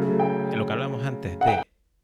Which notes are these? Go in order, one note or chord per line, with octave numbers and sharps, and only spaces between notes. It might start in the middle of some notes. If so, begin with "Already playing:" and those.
Already playing: C#3 F#3 A3
G5
F#5
G5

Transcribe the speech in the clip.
en lo que hablábamos antes de